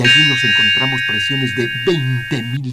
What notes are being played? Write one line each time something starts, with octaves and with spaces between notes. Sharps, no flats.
G6 G#6 A#6 C#7 D#7 F7